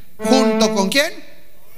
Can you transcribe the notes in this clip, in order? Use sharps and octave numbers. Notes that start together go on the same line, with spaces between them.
A3